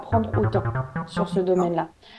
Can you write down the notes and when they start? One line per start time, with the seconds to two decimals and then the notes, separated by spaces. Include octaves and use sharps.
0.12 G2
0.33 G#2
0.43 A2
0.54 A#2
0.65 A#2
0.75 C3
0.96 E3
1.17 F3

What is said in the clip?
prendre autant sur ce domaine-là.